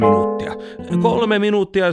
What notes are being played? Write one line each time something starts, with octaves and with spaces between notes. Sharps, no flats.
G#3 B3 A4 D5 F5 G#5 C6
B3
F3 A3
G#3 B3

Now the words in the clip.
minuuttia. Kolme minuuttia